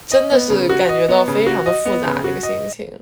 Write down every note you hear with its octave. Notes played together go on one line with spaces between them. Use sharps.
D#5
B3
C#3
F#4
D#5
B3
C#3
F#4
D#5
B3
C#3
F#4
D#5